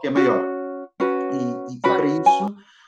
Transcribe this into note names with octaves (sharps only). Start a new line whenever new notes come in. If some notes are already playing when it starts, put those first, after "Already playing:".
C#4 F#4
C#4 F#4 B4
C#4 F#4 B4 B5
G#5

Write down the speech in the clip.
que é maior. E, e, claro. e para isso,